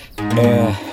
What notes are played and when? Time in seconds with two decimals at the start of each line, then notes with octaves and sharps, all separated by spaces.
0.18 G#2
0.30 A#2
0.44 G#2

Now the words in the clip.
É,